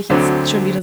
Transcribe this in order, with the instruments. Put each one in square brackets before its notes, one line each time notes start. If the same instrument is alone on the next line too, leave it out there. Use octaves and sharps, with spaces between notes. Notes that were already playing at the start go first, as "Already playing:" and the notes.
[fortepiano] D2 D3 F#3 C4